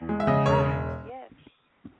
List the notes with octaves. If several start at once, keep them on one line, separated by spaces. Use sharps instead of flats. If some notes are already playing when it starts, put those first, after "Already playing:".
Already playing: E2
G#3
E5
C#3 D#5
E1 C#5